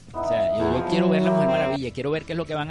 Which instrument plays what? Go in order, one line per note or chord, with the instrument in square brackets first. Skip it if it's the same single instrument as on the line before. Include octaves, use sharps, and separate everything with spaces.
[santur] B3 D#4 E4
[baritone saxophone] E2
F3
F#3
[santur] E4 G4 A#4
[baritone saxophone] C4